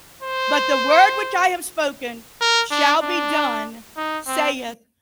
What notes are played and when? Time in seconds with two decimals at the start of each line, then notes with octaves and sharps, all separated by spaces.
0.23 C5
2.41 A#4
2.71 D4
3.02 D4
3.97 D#4
4.27 C4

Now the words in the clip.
But the word which I have spoken shall be done, saith